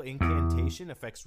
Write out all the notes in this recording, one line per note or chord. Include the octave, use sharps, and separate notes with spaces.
E2